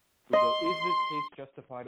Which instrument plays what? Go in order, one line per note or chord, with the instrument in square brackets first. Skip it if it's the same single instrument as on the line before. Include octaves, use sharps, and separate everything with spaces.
[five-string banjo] D#5 [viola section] C6